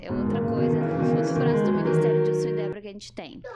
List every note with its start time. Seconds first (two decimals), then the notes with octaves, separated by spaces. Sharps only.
0.09 G#2 B2
0.27 D#3
0.33 A#2 C#3
0.56 B2 D#3
0.70 D#3
0.81 C#3 E3
0.98 B2 D#3
1.16 C#3 E3
1.35 B2 D#3
1.54 G#3
1.64 F#3
1.74 E3
1.85 D#3 F#3